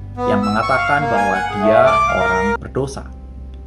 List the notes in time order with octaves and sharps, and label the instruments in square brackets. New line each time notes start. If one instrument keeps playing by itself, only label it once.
[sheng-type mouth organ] B3
E6
C#6
F5
A#3
G#5
F#5
G#4
A3
D6
F5
A#4